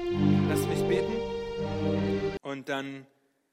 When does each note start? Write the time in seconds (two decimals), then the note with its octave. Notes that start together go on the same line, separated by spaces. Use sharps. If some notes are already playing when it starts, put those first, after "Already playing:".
Already playing: F4
0.09 G2 D3 G3
0.46 G4
0.84 A#4
1.56 G2 D#3 G3
1.93 G4